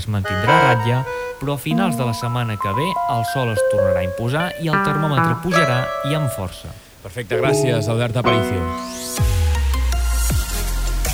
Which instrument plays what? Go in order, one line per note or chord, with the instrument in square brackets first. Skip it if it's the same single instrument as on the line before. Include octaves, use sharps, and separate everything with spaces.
[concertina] G#4 D#5 F#6
E4 A#4 C5 F#5 B5
A#5
B4
[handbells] A#3
B5
E6
C6
B5
F5
G6
C5
C#5
[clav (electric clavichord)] D5
G3
E3
[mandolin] C#5 D5 E5
[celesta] F#4 A4 C5
[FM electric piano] D3 G#4 [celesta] D#4 E5
[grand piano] F#3 B3 E5 C6 C#7 G7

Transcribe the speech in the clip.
es mantindrà a ratlla, però a finals de la setmana que ve el sol es tornarà a imposar i el termòmetre pujarà i amb força. Perfecte, gràcies, Albert Aparicio.